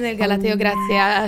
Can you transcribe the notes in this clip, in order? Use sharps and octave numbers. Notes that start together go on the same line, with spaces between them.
G3
C6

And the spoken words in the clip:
nel Galateo grazie a